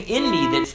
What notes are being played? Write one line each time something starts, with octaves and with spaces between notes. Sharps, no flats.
E4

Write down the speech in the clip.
in me that's